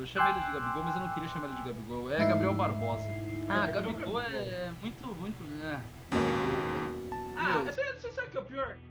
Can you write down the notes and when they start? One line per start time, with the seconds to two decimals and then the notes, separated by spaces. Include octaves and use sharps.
0.17 G5 G#5 C6 D6 E6 F#6
2.18 G#2 A3 D#4 E4 E5 C7
6.12 D#2 G#2 B2 A#3 C#4
7.12 A5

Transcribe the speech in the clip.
Eu chamei ele de Gabigol, mas eu não queria chamar ele de Gabigol. É Gabriel Barbosa. Ah, é, Gabigol, Gabigol, é muito, muito, é, Gabigol. Ah, você, você sabe o que é o pior?